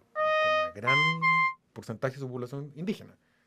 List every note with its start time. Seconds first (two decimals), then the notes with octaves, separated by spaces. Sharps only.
0.17 D#5
0.87 C6
1.22 C6